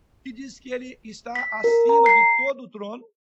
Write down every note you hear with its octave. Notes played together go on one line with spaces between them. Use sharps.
B6
A#4
A#5
C7